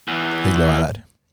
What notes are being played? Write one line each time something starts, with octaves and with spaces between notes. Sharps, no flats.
E2 E3